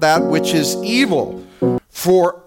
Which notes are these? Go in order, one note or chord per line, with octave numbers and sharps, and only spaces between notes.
F#3 A#3 C#4
B2 F#3 B3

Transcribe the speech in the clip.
that which is evil. For